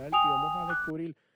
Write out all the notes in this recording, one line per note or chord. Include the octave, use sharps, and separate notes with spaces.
G5 G#5 D#6 F7
D6 F#6